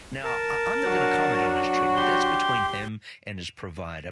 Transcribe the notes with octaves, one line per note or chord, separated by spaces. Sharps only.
A#4 A5
F#3 D4 F#4
G4 C6